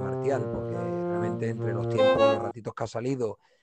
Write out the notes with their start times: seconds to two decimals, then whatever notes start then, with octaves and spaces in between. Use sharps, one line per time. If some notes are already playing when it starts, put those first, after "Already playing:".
Already playing: C3
0.27 A#2
0.69 F3
1.11 A#2
1.55 A#2
1.97 A#2 C4 C5
2.17 C#4 C#5